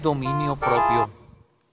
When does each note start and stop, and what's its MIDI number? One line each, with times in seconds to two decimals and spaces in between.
0.25 0.51 65
0.62 0.76 67
0.62 0.76 69
0.62 0.76 70
0.62 0.76 74
0.76 1.03 64
0.76 1.03 65
0.76 1.03 68
0.76 1.03 81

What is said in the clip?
dominio propio.